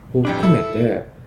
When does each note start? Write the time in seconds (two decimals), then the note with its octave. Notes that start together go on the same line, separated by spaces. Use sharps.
0.25 A1 F2 G3 D4 G4
0.43 E4 A4 E6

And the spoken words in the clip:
含めて、